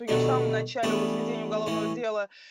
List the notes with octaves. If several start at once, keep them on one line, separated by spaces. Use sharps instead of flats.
B2 D3 D#3 G3 A3
E3 G3 A3 B3 C#4 D4
A2 E3 C#4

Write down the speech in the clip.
у нее в самом начале возведения уголовного дела